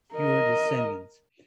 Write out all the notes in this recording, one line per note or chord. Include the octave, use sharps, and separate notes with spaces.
A#4 D#5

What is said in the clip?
your descendants.